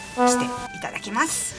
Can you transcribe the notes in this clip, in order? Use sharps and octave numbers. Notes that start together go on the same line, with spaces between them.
B3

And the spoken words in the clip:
していただきます。